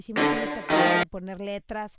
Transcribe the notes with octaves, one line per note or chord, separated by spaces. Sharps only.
D3
D#3
F3